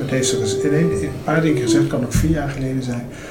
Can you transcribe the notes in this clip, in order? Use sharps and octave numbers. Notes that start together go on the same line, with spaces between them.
G4
G4
G4
A4
F#4
E4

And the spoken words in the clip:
Het heeft ze in een, een paar dingen gezegd, kan ook vier jaar geleden zijn.